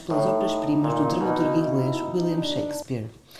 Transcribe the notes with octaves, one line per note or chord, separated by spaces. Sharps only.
A2 D#4
A#2
B2
E4
D#4
D4